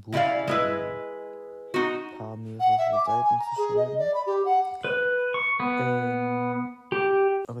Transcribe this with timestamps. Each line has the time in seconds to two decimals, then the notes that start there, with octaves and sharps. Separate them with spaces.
0.12 C#3 E4 F4 D5 F5
0.47 G#3 E4 B4
1.74 D#4 F#4
2.60 F#5
2.78 E5
2.93 D6
3.06 G#5
3.24 G#5
3.39 A#5
3.58 G#4
3.77 D#5
3.99 D5
4.14 B5
4.27 G4
4.45 F#5
4.84 B4
5.34 C#6
5.60 B3
6.92 G4